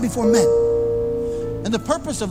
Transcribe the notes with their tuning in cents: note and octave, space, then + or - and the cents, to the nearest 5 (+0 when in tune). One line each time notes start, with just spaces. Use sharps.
A#4 +0 D5 +0